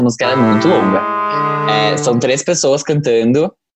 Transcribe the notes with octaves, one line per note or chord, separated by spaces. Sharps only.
A2 E4 G4
G#3
D3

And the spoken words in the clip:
música é muito longa. É, são três pessoas cantando,